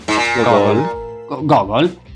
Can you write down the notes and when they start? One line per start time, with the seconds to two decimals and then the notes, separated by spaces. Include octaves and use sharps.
0.08 G#2
0.17 A#2